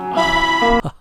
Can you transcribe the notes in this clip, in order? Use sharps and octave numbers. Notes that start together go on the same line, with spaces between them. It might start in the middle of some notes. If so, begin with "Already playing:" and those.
Already playing: F#3 C#4
E4 B5
A#3